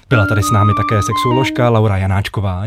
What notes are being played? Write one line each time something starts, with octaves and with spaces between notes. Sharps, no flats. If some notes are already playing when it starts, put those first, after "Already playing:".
D4 F6
D#6
D6
D#6
C6
D#4 A#5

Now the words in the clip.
Byla tady s námi také sexuoložka Laura Janáčková.